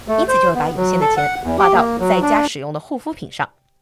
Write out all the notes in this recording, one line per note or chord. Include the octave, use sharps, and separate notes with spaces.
A3
C5
B3
F#3
A4
F#5
E2
G4
A#3
F#3
D4